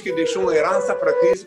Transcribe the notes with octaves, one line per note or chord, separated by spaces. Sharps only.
B4
A#4
B4
C#5
B4
C#5
B4